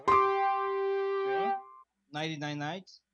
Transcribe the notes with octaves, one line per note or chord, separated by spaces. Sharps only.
G4 C6 D6